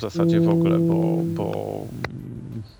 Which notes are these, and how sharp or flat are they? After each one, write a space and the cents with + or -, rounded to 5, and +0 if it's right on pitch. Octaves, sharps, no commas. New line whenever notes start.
E3 +20